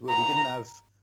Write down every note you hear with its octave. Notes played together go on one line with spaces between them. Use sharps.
A#5